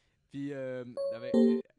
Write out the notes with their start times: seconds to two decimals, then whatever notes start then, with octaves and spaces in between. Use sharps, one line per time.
0.97 C#5
1.34 A#3 G4 A4 C5